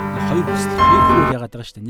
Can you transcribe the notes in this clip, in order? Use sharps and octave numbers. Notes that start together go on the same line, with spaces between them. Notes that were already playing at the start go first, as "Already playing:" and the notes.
Already playing: G2 D3 G3
G2
G3
F1 C6
B2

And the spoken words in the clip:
хоёр хүсэл хоёр хууль яагаад байгаа шүү дээ.